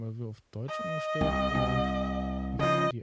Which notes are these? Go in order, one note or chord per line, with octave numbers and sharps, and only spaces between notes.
D#5
C2
C2
C#3 F3 D#5